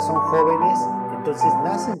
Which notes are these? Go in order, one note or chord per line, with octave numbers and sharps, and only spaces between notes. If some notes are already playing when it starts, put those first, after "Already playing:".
Already playing: G2 E3 A3 D4 A5
C#6
C6
B5
A#5
B2 G3 B3 A5
A#2 F3 G#3 C4 F4 A5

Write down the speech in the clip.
son jóvenes, entonces nacen